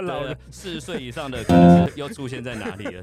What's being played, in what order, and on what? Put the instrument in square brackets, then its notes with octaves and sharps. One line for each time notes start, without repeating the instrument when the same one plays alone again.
[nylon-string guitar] F2